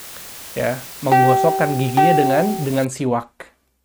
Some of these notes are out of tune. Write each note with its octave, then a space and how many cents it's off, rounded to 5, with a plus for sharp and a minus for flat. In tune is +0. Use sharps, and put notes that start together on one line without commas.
G4 -25
G4 -35